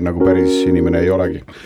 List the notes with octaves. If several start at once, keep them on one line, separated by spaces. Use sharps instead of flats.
C#4 F#4 A#4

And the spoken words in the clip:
nagu päris inimene ei olegi.